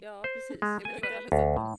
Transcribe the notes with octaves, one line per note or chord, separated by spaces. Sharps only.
C5
G#3
G#5
B4
D2
A2